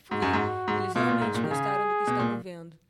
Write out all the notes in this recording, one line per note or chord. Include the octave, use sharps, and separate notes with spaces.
G#2 F#4
F#2
G#2
G#2
B2 F4
A#2
G#2
A#2
D#3
C#3 G#4
B2
A#2